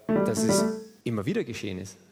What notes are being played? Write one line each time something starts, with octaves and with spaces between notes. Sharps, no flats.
A3
G3
A3
G3
A3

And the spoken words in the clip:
dass es immer wieder geschehen ist.